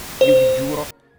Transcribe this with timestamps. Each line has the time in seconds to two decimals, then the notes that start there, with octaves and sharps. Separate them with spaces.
0.21 C5